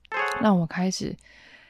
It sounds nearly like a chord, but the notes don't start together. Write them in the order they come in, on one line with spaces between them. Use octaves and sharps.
A4 C5 G#4 C#5 F#5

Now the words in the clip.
让我开始